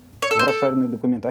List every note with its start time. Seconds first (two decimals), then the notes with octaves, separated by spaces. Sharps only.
0.22 C#5
0.31 A4
0.39 C5
0.48 A4